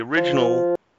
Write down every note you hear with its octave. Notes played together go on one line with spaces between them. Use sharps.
F3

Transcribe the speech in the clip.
original